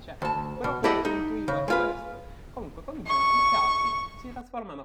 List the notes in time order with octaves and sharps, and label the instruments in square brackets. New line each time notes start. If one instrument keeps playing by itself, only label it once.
[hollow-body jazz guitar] D2 A5
B2
E4 G4 A4 D5 D#5 F#5
D#4
C#3
G#3 F4 B4
[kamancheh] C#6